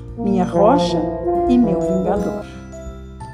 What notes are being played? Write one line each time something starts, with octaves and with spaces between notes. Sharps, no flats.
A#3
F3
E3
F4
E3
G#3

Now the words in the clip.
minha rocha e meu vingador.